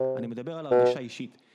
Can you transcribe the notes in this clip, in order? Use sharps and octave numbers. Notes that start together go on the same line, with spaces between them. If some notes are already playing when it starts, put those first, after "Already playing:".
Already playing: C3
B2